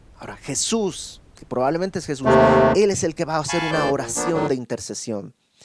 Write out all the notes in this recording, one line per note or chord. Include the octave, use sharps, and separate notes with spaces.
D#2 C3 A3
F5 G#5 A5 B5 C#6
D2 D3 E3 C5 D5 G6
A#2
F3 A#3 B3 D4
F2 A2 D3 D#3 F#3 D4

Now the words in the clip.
Ahora Jesús, que probablemente es Jesús, Él es el que va a hacer una oración de intercesión